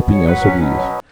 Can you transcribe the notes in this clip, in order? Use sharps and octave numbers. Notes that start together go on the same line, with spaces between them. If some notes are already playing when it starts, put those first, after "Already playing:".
Already playing: B2
C#5
F#3 B4
C#4
B2 F#3
F#3